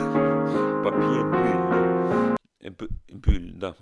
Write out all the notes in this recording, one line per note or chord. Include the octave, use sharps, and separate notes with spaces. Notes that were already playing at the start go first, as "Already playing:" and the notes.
Already playing: D#3 A#3 C#4 G#4 C#5
D#3 A#3 C#4 G#4 C#5
D#3 G#3 C4
D#3 G#3 C4
F3 C4 F#4 A#4
F3 C4 F#4 A#4
A#2 G#3 C4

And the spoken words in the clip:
Papier bulle. B- Bull, da.